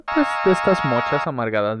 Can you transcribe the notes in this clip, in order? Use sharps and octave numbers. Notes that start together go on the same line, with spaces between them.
D#5 F5 G#5 A#5 C#6 E6